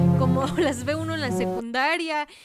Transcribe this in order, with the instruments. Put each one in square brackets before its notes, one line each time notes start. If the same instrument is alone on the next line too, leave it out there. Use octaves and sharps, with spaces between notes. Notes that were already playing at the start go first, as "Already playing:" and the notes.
Already playing: [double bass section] F#2 C#3 F3
G#2
F#3